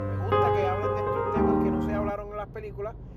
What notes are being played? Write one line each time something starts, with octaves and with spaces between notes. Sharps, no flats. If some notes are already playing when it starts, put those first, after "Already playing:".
Already playing: G2 C5
G#4 C5
G#4 C5
C5
A#4
G#4
D#2 D#3 G3 G4